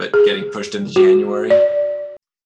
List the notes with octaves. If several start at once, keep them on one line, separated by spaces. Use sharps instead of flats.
G#4
F#4
D5